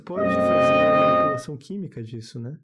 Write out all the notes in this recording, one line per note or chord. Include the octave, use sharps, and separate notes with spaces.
F#2 B2 A3 C4 D#5